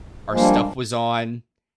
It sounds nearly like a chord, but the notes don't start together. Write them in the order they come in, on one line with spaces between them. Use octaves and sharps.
F3 G#3 A#3 G3 D4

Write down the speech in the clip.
our stuff was on.